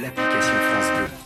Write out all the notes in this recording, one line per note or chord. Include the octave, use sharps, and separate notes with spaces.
C4 D#4